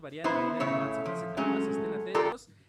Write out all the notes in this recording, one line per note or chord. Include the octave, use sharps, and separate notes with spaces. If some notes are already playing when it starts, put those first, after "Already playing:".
B3 E4 C5
A2 C#3 C#5 E5
F3
F#3 G#3 A3 C#4
F4 G4 A4 A#4 D5